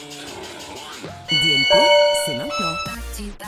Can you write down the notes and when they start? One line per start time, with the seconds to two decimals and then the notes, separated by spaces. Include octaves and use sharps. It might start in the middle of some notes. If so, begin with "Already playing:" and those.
1.29 F#6 C#7
1.70 D5 A#5
2.51 E6